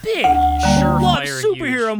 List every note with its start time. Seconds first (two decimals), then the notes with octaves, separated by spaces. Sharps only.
0.24 D2 F#5
0.63 D3 G3 A#3